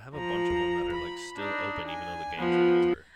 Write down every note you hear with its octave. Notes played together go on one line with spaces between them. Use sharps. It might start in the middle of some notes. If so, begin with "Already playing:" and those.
F3 A#5
B5
D4 D#4
G#5
F3 B3